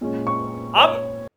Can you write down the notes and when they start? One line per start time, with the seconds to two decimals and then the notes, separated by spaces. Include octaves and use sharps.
0.01 A#2 G#3 C#4
0.27 C#6
0.78 C#5